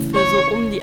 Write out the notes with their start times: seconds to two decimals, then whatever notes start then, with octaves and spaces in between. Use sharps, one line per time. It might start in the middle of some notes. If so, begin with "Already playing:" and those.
Already playing: C#3 E3 A3 C#4 E4
0.15 C#5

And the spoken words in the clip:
für so um die